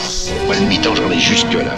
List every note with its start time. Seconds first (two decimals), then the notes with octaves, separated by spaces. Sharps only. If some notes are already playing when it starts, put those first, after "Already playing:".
0.35 G4
0.73 D#4
1.26 A#3